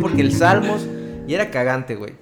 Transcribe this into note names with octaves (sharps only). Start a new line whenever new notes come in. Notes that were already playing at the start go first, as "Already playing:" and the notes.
Already playing: E3 G3
G#2 C#4
G#2 E3
A#2
A#3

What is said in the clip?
Porque el Salmos. Y era cagante, güey.